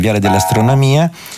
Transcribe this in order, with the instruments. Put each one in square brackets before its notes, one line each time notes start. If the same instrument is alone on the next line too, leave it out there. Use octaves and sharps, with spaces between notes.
[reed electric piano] E5 F#5 G#5 A#5